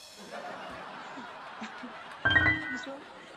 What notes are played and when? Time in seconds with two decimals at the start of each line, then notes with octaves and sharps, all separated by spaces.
2.25 G6
2.30 G7
2.36 A#6
2.41 F#6
2.46 B6